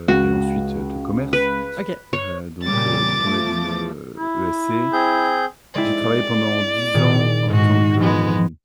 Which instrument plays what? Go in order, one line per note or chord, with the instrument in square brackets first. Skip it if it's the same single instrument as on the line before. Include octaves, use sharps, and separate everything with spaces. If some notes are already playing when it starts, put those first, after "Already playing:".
[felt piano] C#2 [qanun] F#4
[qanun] B4
C#5
[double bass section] A#2 C#3 G3 [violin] D6 A6
[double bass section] F3 A3
[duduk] E4
[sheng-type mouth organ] C4 G#4 G6
[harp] G#3 C4 E4 [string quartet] D5
[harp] A#2 D#3 G#4
[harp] G#2 [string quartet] G#3 F#4
[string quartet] E3 G#3 B3 [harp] F3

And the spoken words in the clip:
et ensuite de commerce. Ok. donc diplômé d'une ESC. E j'ai travaillé pendant 10 ans en tant que